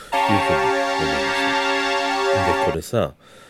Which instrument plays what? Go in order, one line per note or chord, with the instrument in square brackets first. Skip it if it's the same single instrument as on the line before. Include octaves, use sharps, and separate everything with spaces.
[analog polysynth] C#4 G4 C#5 F5 A5 A#5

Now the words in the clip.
いうふうに思いました。で、これさ、